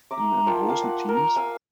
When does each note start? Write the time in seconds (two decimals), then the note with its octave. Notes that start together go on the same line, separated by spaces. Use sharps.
0.11 E5 A#5 D6
0.46 F4 A#4 G5 A5
0.68 F5 D6
0.83 F#5
1.09 A#4
1.36 F5 G#5 E6